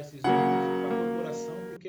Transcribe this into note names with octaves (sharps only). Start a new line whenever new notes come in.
C#3 F#3 A#3 F#5
A#3